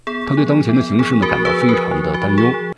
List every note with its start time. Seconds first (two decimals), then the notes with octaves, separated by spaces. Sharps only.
0.07 B3 G#4
0.37 F3
0.69 B3
0.99 F3 G#4
1.22 F#4 A#4
1.31 F3
1.45 G#4 B4
1.62 F3
1.69 F#4 A#4
1.91 F3
2.14 F#4
2.23 F3
2.38 G#4
2.54 F3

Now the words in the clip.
他对当前的形势呢感到非常的担忧，